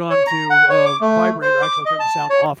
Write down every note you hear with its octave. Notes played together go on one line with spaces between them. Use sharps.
C#5
A#5
F#5
C#5
D6
A3
C5
D6
D#5
A5
C#5